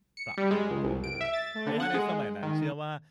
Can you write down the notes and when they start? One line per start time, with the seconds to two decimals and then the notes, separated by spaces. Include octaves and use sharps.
0.17 C#7
0.37 G3
0.51 G#3
0.71 C#2
0.84 C2
1.04 D7
1.21 E5
1.33 A6
1.67 D3
1.80 F#5
1.94 G#3
2.43 D#3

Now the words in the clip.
ประพรมบนผิวหน้าเฮ้ยเพราะว่าในสมัยนั้นเชื่อว่า